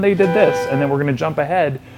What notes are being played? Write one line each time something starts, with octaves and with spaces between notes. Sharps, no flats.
B4 G5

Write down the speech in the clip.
they did this, and then we're going to jump ahead